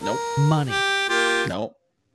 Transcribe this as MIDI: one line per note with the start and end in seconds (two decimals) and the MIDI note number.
0.03 0.58 70
0.69 1.09 67
1.09 1.44 58
1.09 1.44 65
1.09 1.44 67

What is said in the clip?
Nope. Money. Nope.